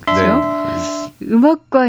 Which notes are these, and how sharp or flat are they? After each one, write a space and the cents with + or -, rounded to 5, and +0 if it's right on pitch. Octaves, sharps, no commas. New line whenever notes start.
D4 +0 E5 +0 C6 -25